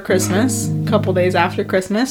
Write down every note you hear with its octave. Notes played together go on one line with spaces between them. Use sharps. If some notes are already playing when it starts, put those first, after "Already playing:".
G#2
A#3
D#3
G#2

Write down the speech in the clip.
Christmas, a couple days after Christmas,